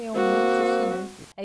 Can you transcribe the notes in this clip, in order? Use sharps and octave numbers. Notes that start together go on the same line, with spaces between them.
A#3 C4 F#4